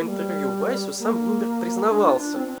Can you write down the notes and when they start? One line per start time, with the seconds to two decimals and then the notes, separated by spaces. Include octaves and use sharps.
0.01 A#3
0.08 G3
0.99 A#3
1.90 D4
2.05 F4
2.20 D4
2.36 C4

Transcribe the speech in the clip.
интервью Вайсу сам Блумберг признавался,